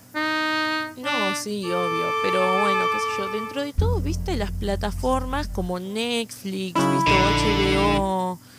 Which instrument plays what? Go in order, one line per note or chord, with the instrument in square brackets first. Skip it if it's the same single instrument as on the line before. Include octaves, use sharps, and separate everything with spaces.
[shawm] D#4
D4
[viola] A4 D6
[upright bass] F#1 F2
[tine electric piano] C#3 F#3 D#4 [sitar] E4
[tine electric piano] A#1 D#4 [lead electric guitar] D3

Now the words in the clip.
No, sí, obvio, pero bueno, qué sé yo, dentro de todo, viste las plataformas como Netflix, viste o HBO,